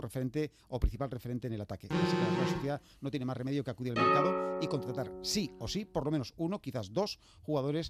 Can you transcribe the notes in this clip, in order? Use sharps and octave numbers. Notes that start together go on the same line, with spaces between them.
D#3 F3 F#3
F#3 C#4 A4 D#5